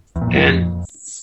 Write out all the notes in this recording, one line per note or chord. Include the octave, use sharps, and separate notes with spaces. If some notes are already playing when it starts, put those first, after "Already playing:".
E2
A#2
F2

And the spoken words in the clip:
And